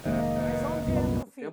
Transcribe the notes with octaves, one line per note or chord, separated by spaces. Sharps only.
F1 D#3 G#3 A#3 D#5
C2 F#2 A#2 B3